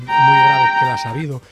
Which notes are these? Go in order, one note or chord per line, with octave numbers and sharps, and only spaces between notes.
G5 A#5